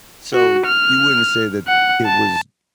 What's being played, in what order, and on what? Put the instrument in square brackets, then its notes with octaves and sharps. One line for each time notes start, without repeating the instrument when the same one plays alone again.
[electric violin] F#4
F6
F#5
A5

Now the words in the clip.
So you wouldn't say that it was